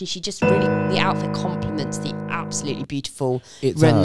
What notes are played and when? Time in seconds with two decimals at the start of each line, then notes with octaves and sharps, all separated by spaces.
0.42 G#1 B4 E7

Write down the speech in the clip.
And she just really the outfit complements the absolutely beautiful It room does.